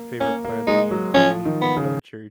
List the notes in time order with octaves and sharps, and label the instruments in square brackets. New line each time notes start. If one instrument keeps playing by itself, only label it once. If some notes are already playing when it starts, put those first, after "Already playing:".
Already playing: [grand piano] A#3
[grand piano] A#3 [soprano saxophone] C#4
[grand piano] A#3
[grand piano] G#3 [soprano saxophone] D#4
[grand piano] F#3
[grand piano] F3 [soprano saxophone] C#4
[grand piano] D#3
[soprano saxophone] B3
[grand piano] C#3